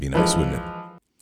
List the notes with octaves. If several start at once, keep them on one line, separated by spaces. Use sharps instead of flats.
E3 F3 G#3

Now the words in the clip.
be nice, wouldn't it?